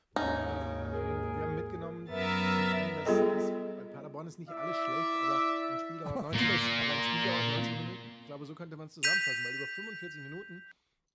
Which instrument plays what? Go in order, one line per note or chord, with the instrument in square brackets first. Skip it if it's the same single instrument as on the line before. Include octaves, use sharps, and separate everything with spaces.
[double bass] G#1 D#2 [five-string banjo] C#4 D#4
[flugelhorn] G#4 [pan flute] A#4
[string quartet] F#2 B3 A6 [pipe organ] A#4 E5
[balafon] G3 B3 F4 G#4 A4 D#5
[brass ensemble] E4 D5 E5
[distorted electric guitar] A#2 A#3
[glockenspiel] G6 B6 D#7 F7